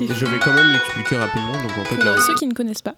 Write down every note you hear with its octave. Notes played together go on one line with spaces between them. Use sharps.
B4
C#4
F#5
F#4
B4
F#4
F#5
A4
C#5
E4
E4
B4
F#5
B3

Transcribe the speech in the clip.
je vais quand même l'expliquer rapidement. Donc en fait, Pour là, euh, ceux qui ne connaissent pas.